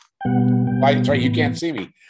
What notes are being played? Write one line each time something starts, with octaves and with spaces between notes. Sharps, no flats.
G5
B2 G3 B3 F#5
B2 G3 B3 G5
A2 E3 B3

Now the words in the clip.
Why? That's right. You can't see me.